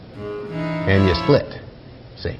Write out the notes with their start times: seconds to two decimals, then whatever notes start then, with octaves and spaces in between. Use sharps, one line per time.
0.15 G#2
0.48 E3 D4 D#4
0.93 F3 E4 C#5